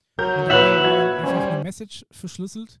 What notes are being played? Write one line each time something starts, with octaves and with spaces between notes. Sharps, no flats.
F#3 A#4 G6 F7
A#2 E4 B4 C#5 E5 F#5
F#4 E6 G#6
G3 C#4 C5